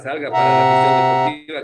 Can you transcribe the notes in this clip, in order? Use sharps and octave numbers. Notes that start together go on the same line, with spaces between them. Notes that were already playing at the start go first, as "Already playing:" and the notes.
C3 E5 F#5 A#5